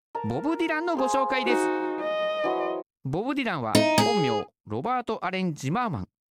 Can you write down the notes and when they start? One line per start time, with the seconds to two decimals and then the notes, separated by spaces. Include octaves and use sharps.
0.15 A#4 A5 A#5
0.95 G#4 C5 F5
1.45 D#4 F#4
2.00 D#5
2.44 E3 F#3 C6
3.75 D#4
3.98 G#4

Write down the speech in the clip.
ボブ・ディランのご紹介です。ボブ・ディランは本名ロバート・アレン・ジマーマン。